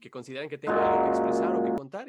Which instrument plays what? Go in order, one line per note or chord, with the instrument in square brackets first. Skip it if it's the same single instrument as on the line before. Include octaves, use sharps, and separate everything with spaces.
[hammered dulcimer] F#2 A#2 F#3 G#3